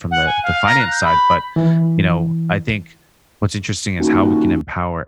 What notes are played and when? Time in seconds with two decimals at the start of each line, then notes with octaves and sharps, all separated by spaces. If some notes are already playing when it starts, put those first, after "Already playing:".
0.11 F#5
0.26 G#5
0.43 F5
0.66 A#5
0.79 F#6
0.91 G6
1.04 B5
1.56 E3
4.00 D#1 F#4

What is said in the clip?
from the the finance side but you know i think what's interesting is how we can empower